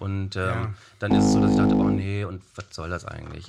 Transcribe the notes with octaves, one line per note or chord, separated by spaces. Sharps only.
G#1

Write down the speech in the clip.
Und ähm, Ja. dann ist es so, dass ich dachte, oh nee, und was soll das eigentlich?